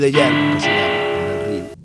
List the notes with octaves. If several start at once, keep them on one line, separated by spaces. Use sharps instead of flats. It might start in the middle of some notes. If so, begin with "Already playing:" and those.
D2 G#2 D3 D4 E4 C6
F4 G#4 D5 E5 F5 G5